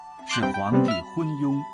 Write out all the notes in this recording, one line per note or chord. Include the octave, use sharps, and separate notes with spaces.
C6 D6 F#6 G6
G2 C3 C4 G5
G5
C3 G3 B3 C4
E5 F6